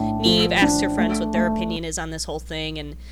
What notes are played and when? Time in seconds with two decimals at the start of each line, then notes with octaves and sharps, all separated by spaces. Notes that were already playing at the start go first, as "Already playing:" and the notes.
Already playing: A2 D4
0.25 F3
0.62 D4
0.98 A3
1.34 A3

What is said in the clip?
Nev asks her friends what their opinion is on this whole thing and